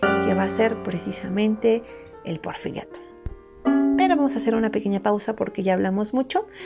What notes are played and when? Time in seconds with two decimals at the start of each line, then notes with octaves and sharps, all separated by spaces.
0.03 F#2 G4 D5 F6 F#6
3.65 C#4 G4 E5